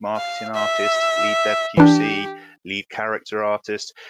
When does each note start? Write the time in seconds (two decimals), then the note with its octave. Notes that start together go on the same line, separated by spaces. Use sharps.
0.16 F5
0.54 E5
1.77 E3 D4 G4